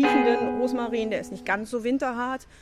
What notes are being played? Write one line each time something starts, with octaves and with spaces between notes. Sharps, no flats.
B3 C4 G#4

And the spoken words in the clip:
kriechenden Rosmarin, der ist nicht ganz so winterhart,